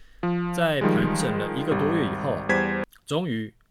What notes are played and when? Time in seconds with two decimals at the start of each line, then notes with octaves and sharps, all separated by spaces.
0.23 F3
0.81 D#3 F3 G3 G#3
1.71 G#1 G3
2.49 E2 G3 C5 G#6 B6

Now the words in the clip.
在盘整了一个多月以后啊，终于